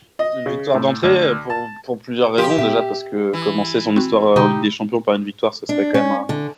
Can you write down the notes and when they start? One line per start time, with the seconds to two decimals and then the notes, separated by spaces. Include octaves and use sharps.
0.19 D#5
0.46 C#3
0.74 A2
1.03 D2
1.50 A5
2.38 F3 G4
2.58 A#2 B3 E5
3.33 E3
3.96 C4 F#4
4.36 B2 D3 G#3 D#4 G4
5.69 D4
5.94 C#4
6.29 D3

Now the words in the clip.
une victoire d'entrée pour, pour, plusieurs raisons. Déjà parce que commencer son histoire en Ligue des Champions par une victoire, ce serait quand même un,